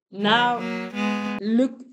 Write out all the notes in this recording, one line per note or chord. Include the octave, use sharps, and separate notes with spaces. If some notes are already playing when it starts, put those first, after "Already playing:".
D#3 F#3
F#3 A#3
G#3 B3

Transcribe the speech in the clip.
now look